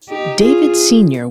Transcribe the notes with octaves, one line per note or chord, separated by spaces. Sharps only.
D#4 G4
F4 G#4